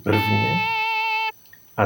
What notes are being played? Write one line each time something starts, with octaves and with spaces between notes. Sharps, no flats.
A4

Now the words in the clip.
prvně a